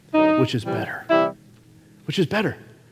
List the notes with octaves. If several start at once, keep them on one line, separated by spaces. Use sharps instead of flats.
F#2 D3 F#3 D#4
C3 E3 G3
C3 E3 G3 E4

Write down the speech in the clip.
which is better which is better.